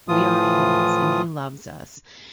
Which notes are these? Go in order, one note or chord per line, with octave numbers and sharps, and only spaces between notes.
A2 E3 F3 F4 D#6